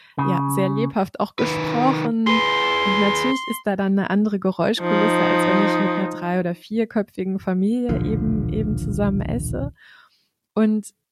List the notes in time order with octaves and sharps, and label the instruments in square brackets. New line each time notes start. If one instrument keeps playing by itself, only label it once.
[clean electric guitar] C#3
[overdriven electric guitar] D#3 B4
[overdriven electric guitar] G#4 B4 [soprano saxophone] C6
[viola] F3 D#4
[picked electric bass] D#1 B1 D3 F3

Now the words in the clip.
ja sehr lebhaft auch gesprochen und natürlich ist da dann eine andere Geräuschkulisse, als wenn ich mit einer drei- oder vierköpfigen Familie eben eben zusammen esse. Und